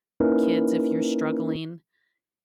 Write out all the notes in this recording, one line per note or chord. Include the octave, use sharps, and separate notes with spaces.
A#3 C#4 D#4 E4 A#4 B4